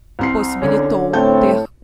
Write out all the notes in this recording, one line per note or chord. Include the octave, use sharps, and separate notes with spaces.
C2 C4 C7
D3 C#4
A2 C4 C#5 A5 G6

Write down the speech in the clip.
possibilitou ter